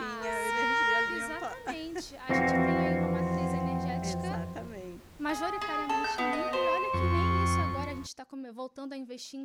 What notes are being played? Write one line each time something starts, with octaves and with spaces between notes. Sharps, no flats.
A#4
F2 E3 C4 F#4 F5
G#4
G#4
A4
G6
B3
D#5
C5
F2 C#6